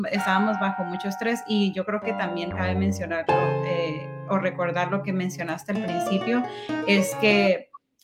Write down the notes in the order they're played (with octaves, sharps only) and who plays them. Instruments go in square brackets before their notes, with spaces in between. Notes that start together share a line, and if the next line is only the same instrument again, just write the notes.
[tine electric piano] F#5 G5 A#5 F6
[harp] G2 F5
[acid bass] F#2
[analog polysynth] C#3 E3 [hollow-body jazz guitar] A4 A5 [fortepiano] C5 G#5
[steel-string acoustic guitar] A3
F4
D5
F#4
G#4
D#4
A#4
C#5
C#3
F4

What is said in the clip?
Estábamos bajo mucho estrés y yo creo que también cabe mencionarlo eh, o recordar lo que mencionaste al principio, es que